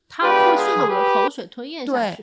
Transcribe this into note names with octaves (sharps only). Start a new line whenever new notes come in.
G#3 B3 D4 F4 G4 B4
G#4
G4 B4